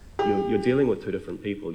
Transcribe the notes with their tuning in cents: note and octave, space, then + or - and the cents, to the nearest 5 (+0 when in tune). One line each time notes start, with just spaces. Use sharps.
G4 +30